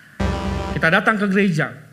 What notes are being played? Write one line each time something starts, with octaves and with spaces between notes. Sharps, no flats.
C2 F2 G3